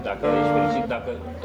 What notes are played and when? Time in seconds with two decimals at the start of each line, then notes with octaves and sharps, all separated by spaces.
0.23 D3 A#3